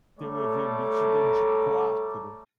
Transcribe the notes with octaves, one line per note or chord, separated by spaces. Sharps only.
G3 A3 A4 C#5 A#5 D6